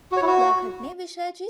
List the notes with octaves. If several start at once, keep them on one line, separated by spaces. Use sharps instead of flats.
F#4
C#5
E4
F#4